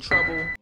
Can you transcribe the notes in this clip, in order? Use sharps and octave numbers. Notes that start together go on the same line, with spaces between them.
B6